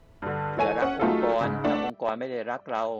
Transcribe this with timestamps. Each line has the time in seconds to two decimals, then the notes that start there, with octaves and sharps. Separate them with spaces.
0.22 G2 D3
0.57 E3 A4 C#5 G#5 D#7
0.82 C#4 F#5
1.00 F#3 A3 D#4 F4 G#4 A4
1.41 G#2 C#3
1.64 A3 D4 F#5